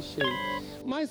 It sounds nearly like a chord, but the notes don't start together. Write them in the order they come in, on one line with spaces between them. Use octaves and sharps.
C#5 C6 C5 B5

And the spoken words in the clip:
cheio. Mas